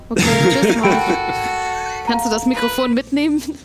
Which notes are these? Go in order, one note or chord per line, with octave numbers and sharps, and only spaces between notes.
A#4 F5
F#4 A4 G5 B5 D7
F5 A#5
B4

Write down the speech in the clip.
Okay, tschüss, Marc. Kannst du das Mikrofon mitnehmen?